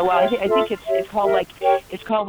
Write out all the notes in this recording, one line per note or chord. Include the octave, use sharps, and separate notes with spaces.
G4 C#5 E5 G5
F4 A4 E5
G4 C#5 E5
G4 A#4 E5
G4 A#4 C#5 G5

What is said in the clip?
well, I, th- I think it's it's called like it's called